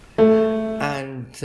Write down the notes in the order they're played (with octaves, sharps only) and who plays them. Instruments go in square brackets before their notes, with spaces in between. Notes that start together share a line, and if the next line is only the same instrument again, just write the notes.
[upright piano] A3